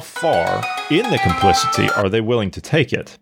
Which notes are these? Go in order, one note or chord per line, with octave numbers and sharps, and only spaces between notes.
B4
F#5
F#4
D#6
G#4
G#5
G4
C4
G5
A4
D5
F6